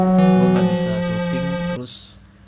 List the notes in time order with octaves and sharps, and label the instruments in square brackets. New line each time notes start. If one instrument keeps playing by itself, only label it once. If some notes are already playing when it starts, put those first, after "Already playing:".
Already playing: [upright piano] F#3 F#4
[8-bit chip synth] E3
F3